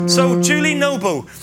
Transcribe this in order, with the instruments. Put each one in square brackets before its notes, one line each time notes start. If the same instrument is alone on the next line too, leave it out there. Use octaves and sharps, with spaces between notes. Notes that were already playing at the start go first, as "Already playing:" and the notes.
Already playing: [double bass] F3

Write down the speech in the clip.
So, Julie Noble,